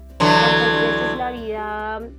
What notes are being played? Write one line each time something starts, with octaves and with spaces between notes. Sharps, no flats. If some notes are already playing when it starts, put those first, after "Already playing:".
D3 E3 F#3